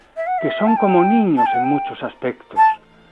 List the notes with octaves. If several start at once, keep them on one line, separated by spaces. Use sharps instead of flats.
E5
F#5
E5
A5
G5
A5
G5
F#5
G5
A5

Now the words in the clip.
que son como niños en muchos aspectos.